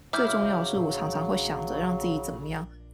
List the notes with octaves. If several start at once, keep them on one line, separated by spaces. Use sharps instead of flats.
C#3 F#3 E4 D6 F6 G6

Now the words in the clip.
最重要的是，我常常会想着让自己怎么样。